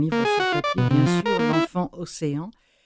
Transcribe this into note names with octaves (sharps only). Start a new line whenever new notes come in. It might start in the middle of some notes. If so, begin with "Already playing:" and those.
A#3
G#4
F#4
F4
D5
B2
C3
F3
A#4
A#3
E4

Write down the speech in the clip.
livre sur papier, bien sûr, L'enfant océan,